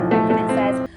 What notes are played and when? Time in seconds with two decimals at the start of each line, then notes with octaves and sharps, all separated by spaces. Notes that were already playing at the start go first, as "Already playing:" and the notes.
Already playing: B1 A2 F3
0.11 A3
0.30 A3
0.49 C4